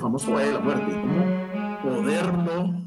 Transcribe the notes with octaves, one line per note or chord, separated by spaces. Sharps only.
A3
G#3
F#3
G#3
G#3